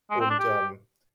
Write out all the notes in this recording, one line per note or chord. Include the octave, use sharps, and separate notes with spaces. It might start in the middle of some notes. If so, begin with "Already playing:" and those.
G#3
C4
D4
G4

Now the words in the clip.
Und ähm,